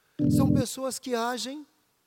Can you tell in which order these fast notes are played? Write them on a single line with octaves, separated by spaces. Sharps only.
D3 B2 E2 G#2